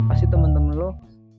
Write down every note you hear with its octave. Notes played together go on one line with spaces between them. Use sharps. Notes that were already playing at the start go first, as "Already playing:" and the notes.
Already playing: A2
D2
D2